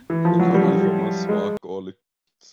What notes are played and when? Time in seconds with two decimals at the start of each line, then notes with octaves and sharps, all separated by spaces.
0.10 E3
0.25 F3
0.39 F#3
0.54 G3
1.29 G#3